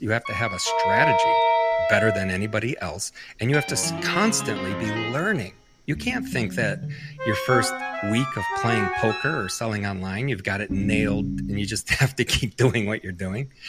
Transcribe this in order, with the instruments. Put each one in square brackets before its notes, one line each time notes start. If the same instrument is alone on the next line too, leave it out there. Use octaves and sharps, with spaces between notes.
[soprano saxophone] C#6
[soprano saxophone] A#4 [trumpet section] E5
[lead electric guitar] G5
F#2
E3
F3
C5
C#3
G#3
C4
F2
D#4
G#4
[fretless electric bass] D2
C4
F#3
D3
D3
[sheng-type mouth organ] C5
C#6
C4
F#5
G#5
E5
D6
A#5
G4
F#4
G#5
E6
[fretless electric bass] F1 C#2 G3 C#4